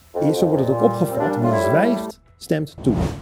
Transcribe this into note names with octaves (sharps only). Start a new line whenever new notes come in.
F2
F2
A#2
G3
A#2
C4
G3 D4
A2 F4
E4
G3
A3